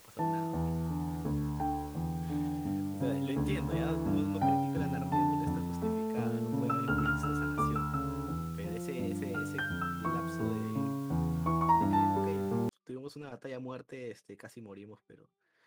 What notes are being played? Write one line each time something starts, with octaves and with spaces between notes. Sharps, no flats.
E3 A5
E2
D3
D2
D3 G5
E2
D3
G2
C#3
D2
E3
G2
C#3 G5
F2
D3 A5
F2
A3
A#2
C#3
E6
D2 F6
E6
F6
D3 E6
D2 D6
E6
C#3 E6
E2
F3
G2
D3 F6
G6
F2
E6
E3 C#6
A2
C#3
E2
E3 C#6
C#6
A#5
G2
A5
G3
A#2